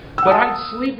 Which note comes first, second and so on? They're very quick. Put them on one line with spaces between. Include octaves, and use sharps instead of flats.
E6 F#5 D#6 A5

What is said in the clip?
but I'd sleep